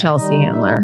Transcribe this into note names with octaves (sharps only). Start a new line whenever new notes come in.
D#3 G3 D#4 D#5
D#3 G3 D#4 E5